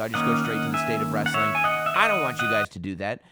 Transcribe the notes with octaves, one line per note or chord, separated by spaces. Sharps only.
D#3 A#3 C#4 D#5 F#5
D#5 F#5
E5 G#5
F#5
C#5 E5
G#5
D#5 F#5
E5
D#5 F#5
D#5 F#5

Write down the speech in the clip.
I'll just go straight to the state of wrestling. I don't want you guys to do that.